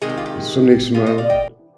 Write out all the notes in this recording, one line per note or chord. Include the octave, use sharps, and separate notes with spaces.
C3 D#3 G#3 G#4
G4
F4
G4
F4 G#4
C5 D#5
D5 F5
D#5 G5